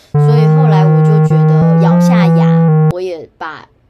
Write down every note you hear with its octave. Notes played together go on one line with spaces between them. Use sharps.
D3
D#3
D#3
E3
F3
E3
D#3